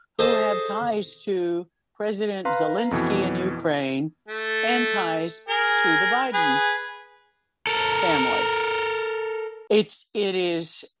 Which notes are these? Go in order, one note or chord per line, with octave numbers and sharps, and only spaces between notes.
G#4 A4 C5 D#5
B4 F5 A#5 C6
F2 B2 E3
A3
G#4 A#4
G#4 B4
A4 A#4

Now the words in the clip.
who have ties to President Zelensky in Ukraine and ties to the Biden family. It's it is